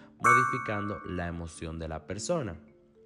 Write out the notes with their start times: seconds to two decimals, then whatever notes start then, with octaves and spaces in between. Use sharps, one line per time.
0.24 C#6 D6 E6 F#6 G6 C#7